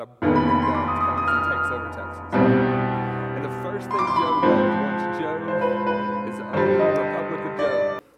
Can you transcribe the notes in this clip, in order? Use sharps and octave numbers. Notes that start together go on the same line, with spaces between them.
F1 D#2 D#3 B3
B5
B5
C6
D6
D#6
D#6
D#6
F6
C2 B2 G3 C4
C6
D6
C6
B5
G#2 F3 C4 C5
C5
B4
B4
G2 D3 G3 C5
D#5
D5